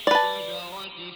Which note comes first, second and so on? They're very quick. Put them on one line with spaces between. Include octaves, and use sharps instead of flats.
D5 B4 A5